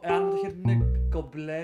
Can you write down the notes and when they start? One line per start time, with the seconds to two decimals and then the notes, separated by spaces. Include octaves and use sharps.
0.09 G4
0.65 A#2
0.81 B1